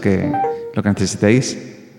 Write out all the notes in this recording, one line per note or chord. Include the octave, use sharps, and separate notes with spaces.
D4
G5
A#4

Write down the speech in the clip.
que lo que necesitéis,